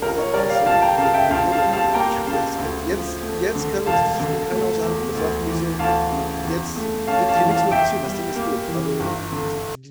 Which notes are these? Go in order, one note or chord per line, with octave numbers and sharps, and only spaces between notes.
C#2 A#4
C#5
G3 A#4 D5
D5 F5
C#2 F5 A5
G5 A#5
C#3 F5 A5
E5 G5
C#2 F5 A5
F5 A5
G3
F5 A5
A#3 G5 A#5
C#3 F5 A5
D2
F3
A3
D3
E1 F5 A5
D3
A3
E2
D2
E3
D2 F5 A5
C#3
E2
A3
C#4 F5 A5
F5 A5
E3
F5 A5
E2 E5 G5
G3
A#3
E3
G1
D3